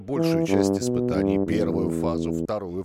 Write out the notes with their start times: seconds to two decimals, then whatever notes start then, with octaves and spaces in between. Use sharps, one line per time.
0.16 E3
0.48 G2
0.81 B2
1.14 G2
1.47 E2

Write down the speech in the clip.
большую часть испытаний, первую фазу, вторую